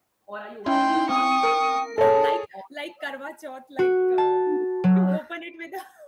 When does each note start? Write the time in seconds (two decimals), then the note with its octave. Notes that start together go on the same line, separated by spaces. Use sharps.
0.66 C#4 D#4 E4 G5 C6
1.09 C4 G5 C#6 D#6
1.43 A#4
1.98 G#4 A4 C#5 A5
3.79 F#4
4.18 A5
4.84 F#3